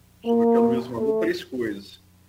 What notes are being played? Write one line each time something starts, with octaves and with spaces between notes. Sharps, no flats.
A#3
A3